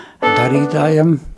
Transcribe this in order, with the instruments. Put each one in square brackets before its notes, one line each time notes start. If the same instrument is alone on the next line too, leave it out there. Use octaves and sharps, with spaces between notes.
[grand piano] B3 D4 [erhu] A4
[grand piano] B3 D4